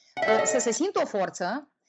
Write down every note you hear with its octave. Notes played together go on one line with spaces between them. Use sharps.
F#5
E5
A4
C#5
D#5